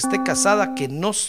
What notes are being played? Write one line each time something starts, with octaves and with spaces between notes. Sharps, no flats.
C4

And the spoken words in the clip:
esté casada, que no,